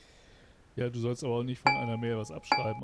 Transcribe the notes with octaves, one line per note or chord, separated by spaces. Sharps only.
G#5
G#5